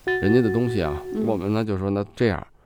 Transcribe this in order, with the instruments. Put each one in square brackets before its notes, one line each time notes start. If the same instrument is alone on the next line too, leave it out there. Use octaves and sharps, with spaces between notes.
[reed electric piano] C2 F#4 A6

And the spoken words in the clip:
人家的东西啊，嗯我们呢就说那这样，